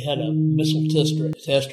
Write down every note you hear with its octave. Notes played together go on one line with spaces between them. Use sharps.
D#3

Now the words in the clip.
had a missile test, test